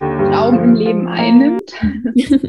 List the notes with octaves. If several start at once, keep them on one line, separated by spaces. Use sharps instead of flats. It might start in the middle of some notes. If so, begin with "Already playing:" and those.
Already playing: D#2 D3
G2
F3
F3
A#3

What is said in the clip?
Raum im Leben einnimmt?